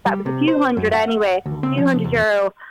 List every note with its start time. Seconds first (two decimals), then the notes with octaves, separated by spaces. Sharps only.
0.06 G3
0.26 C3
0.48 C5
0.77 F#2
0.93 F#5
1.46 D2
1.63 C4
1.78 F3
2.04 E2